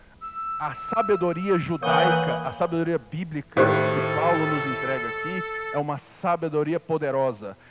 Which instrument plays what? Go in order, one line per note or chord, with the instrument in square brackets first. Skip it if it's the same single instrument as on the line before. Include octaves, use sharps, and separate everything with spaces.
[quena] E6
[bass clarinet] E3 [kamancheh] A#3 F#6 [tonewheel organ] C#5 D#6 G6 [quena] F#5
[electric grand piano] A2 D#3 E4 [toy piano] G4 C5 F5 [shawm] A4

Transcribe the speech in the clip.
a sabedoria judaica, a sabedoria bíblica que Paulo nos entrega aqui, é uma sabedoria poderosa.